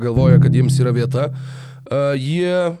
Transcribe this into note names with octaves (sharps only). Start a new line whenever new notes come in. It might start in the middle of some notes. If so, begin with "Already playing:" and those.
C3 E3